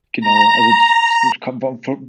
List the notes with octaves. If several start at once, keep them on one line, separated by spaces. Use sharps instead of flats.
A#5